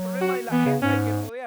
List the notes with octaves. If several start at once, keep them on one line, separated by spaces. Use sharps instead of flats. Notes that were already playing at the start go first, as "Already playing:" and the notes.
Already playing: F#3
F#4
E3 B3
C#3
G#2 C#4